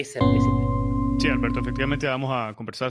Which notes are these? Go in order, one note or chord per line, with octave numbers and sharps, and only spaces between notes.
G1 A#2 B3 C#4 C6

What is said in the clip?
ese, de ese tema. Sí, Alberto, efectivamente vamos a conversar